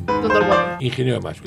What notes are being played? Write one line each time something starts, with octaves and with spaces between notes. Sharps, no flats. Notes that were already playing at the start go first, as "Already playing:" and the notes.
G#2 B4
G#2
C5
F3
C5 D5